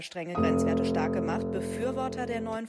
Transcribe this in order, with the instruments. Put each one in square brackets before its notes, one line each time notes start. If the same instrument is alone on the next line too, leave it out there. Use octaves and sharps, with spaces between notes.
[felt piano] F1 D#6